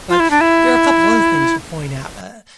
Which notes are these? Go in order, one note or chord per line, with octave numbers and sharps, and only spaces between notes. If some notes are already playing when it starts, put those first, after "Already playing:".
F4
E4
D4
E4